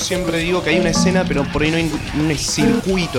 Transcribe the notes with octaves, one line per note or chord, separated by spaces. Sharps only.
C#5
E4
G#3 C#5
F3 A#3
G#3 A#3 B3 A4 A#4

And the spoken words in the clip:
siempre digo que hay una escena, pero por ahí no hay un circuito